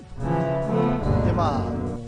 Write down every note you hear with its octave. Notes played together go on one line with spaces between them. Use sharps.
C#3 E3 F3
C#3 F3 A3 B3
G1 D#2 G#2 B2 D3
F#2 D3 A#3